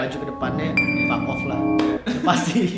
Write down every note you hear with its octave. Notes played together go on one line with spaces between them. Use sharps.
C#4
B1 E2 G2
D4 D7
C#3 D#4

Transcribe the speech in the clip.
maju ke depannya Ya. fuck off lah. Pasti.